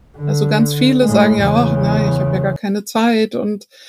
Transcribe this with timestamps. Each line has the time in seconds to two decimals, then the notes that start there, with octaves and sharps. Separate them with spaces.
0.18 D3
1.01 A2 G#3
1.42 E2 C#3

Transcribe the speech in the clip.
Also ganz viele sagen ja, ach nein, ich habe ja gar keine Zeit und